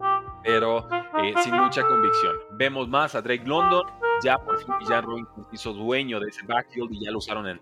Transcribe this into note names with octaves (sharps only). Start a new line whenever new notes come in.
G4
A4
F4
D#4
F4
F4
G4
A4
G4
A#4
A4
G4
A4
G4